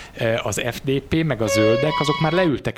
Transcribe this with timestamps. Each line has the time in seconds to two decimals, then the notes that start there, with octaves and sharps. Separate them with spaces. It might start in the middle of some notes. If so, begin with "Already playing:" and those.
1.47 C#5 C#7
1.88 B5 C#6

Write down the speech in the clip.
az FDP, meg a zöldek, azok már leültek